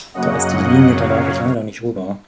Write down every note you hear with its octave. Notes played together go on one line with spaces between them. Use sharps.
F#2 C#3 F#3 A#3 D#5 F#5
C#5 F5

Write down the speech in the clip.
da ist die Linie, da darf ich leider nicht rüber.